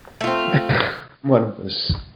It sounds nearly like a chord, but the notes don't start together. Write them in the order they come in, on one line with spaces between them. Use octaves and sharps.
A3 F4 C4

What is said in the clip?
Bueno, pues